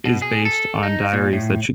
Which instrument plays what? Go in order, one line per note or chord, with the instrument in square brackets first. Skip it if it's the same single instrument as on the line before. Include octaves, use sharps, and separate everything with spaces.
[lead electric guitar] B2
G#4
A4
D#4
A#2
A2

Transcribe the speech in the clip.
is based on diaries that she